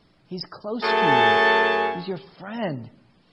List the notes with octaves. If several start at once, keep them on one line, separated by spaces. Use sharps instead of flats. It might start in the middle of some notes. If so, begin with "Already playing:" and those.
F#2 A3 C#4 G#4 A5